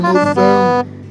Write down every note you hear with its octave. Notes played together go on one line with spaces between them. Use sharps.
F4
D4
D4
B3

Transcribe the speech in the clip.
Mozão.